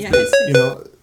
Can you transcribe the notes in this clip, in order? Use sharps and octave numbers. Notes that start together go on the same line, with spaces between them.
B4
C#5
B4